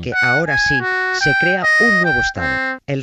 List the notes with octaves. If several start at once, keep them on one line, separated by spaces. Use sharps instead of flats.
F#5
G#5
F#4
G5
D#5
G5
C4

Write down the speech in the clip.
que ahora sí se crea un nuevo Estado, el